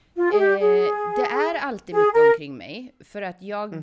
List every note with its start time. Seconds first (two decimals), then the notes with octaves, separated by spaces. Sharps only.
0.15 F4
0.31 G#4
0.37 G4
0.59 G#4
1.92 G#4
2.13 A#4